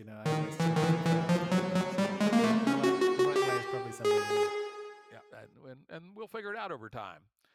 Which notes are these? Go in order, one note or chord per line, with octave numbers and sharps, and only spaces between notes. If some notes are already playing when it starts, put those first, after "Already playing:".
D#3
E3
D#3
E3
E3
F3
F#3
F#3
G3
G#3
A#3
A3
C#4
F#4
F#4
F#4
G4
G#4